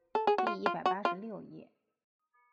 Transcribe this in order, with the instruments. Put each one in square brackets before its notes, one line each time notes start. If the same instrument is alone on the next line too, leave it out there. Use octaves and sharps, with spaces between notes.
[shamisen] A4
G#4
F#4
F4
F4
F#4
F4